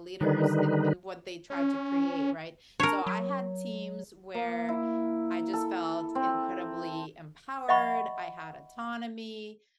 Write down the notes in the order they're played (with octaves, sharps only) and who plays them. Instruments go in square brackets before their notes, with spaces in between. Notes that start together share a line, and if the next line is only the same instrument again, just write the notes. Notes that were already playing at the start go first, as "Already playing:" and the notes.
[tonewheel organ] D3 D#3 G3 D#4 B4
[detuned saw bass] C#4
[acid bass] D4 [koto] A#4 C#5
[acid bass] F#3
[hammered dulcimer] A#3
E4
A4
C4
[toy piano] D#5 E5 F#5 B5 C#6